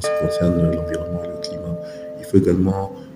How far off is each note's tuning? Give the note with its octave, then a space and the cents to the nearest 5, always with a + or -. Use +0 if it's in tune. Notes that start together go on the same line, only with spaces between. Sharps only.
A4 +0 D#5 -40